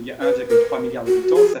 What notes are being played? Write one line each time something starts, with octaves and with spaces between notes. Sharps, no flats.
B4
A#4
F#4
G#4